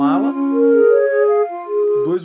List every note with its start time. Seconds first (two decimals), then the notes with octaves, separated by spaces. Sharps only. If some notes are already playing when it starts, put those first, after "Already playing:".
Already playing: C#4
0.12 F4
0.32 C#4
0.50 A#4
0.70 G#4
0.89 C#5
1.09 G#4
1.28 F5
1.47 F4
1.66 G#4
1.86 F4